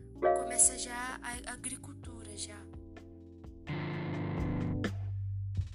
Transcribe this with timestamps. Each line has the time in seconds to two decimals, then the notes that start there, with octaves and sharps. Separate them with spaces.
0.22 F#4 G#4 A#4 C#5 D#5 F5
3.69 D3 F3